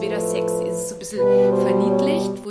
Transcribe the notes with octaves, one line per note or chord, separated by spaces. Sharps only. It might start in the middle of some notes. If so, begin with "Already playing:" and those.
Already playing: A2 F3 A3
B4
B2 G3 B4
C5
C#5